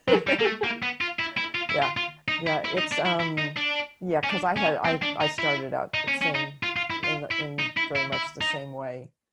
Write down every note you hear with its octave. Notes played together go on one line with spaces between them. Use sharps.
F#3
G3
A#3
A3
A#3
B3
F4
E4
E4
F4
E4
F4
F4
D#4
E4
E4
D#4
D4
E4
E4
D#4
D4
C#4
D4
C#4
C4
D4
D#4
E4
D#4
C#4
C#4
D#4
F4
F4
E4
F4
E4
D#4
E4
E4
E4
D#4